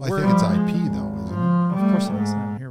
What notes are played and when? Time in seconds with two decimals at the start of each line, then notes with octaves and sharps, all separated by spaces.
0.19 F3 G3
0.50 G#3
0.87 G#1
1.30 F3
1.74 G3 A3
2.10 G#2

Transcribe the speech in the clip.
Well, I think it's IP, though, isn't it? of course it is. Um, here